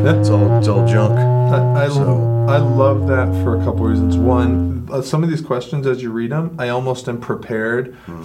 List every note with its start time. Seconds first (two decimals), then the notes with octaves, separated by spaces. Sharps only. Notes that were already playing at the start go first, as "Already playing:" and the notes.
Already playing: G#2
0.48 A#2
0.60 G#2
0.73 A#2
1.08 A#2
1.16 B2
1.94 C#3
2.05 B2
2.16 A#2
2.83 G#2
3.00 F#2
3.72 F#2
3.83 F2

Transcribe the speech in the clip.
Yeah. It's all it's all junk. I, I, So- I love that for a couple reasons. One, uh, some of these questions as you read them, I almost am prepared for